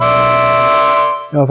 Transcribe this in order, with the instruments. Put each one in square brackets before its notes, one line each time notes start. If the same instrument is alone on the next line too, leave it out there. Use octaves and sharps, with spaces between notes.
[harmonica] D5 E5 C6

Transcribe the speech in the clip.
I'm doing wrong. Now, if